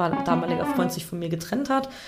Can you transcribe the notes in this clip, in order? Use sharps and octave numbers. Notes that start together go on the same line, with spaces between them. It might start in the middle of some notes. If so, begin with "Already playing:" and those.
C#4
B3
B3
D4
C#4
B3